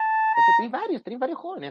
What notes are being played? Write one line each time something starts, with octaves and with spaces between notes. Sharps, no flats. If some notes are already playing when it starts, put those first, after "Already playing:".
Already playing: A5
A#5